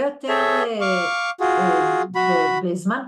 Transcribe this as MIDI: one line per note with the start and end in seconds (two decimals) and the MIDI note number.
0.29 0.63 68
0.29 0.63 69
0.29 0.63 73
0.29 0.63 76
0.81 1.30 77
0.81 1.30 85
0.81 1.30 86
1.40 2.02 65
1.40 2.02 66
1.40 2.02 68
2.15 2.58 66
2.15 2.58 83